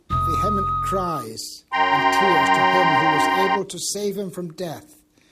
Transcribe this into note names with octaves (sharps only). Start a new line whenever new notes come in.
F1 C3 D#6
F#2 G5 A#5 C6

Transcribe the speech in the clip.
vehement cries and tears to him who was able to save him from death,